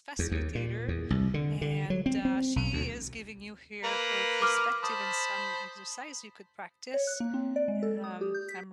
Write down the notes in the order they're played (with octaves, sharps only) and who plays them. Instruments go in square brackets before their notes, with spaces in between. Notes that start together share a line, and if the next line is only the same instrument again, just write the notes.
[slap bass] E2
D#2
A#2
E2
C2
D3
D3
F#3
C4
C4
B1
D2
[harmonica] A#3 B4 A#5
[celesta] D6 F6
[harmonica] C5 A5 B5 [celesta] D#6
[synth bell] C#5
F#6
A#3
C4
D5
G#3
A4
D#6
G4
G6
B6